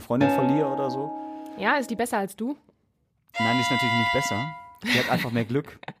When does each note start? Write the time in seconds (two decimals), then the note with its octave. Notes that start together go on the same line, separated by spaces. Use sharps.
0.21 B3 C#4 D#4 F4 G#5 A5
3.35 F5 B5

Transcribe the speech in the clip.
Freundin verliere oder so. Ja, ist die besser als du? Nein, die ist natürlich nicht besser. Die hat einfach mehr Glück.